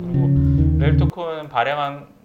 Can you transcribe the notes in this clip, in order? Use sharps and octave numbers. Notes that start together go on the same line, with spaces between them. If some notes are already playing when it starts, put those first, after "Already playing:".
Already playing: F3
C#3
D#2
D#2 D#3
C#3